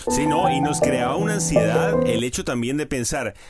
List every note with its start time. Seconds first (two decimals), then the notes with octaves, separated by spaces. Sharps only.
0.07 B3 A5
0.26 A5
0.38 F#5
0.44 E3 G5
0.63 F#5
0.82 B3 D5
1.19 E3
1.56 E3 D5
1.75 B4
1.93 B3 C5